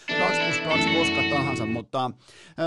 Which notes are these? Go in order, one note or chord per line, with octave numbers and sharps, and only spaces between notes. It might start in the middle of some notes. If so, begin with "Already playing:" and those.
E3 B3 D4 E4 A4 D5
E4
F#2 E3 A3 D4 A4
F#4